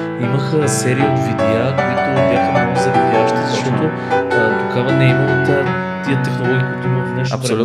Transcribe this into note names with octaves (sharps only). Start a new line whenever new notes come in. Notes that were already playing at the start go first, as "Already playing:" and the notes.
Already playing: A2 E3 E4
G3
A2
F#2 E4 G4
F#2 C#5 E5
G3 D5 F#5
D5 F#5
F#2 C#5 E5
E5 G5
F#3 D5 F#5
G4 B4
B2 E4 G4
A4 C#5
B2
F#3
F#2 G4 B4
F#4 A4
G3
F#2 E4
F#4
F#2 F#4
F#4
F#3
B2
F#3 F#4
F#3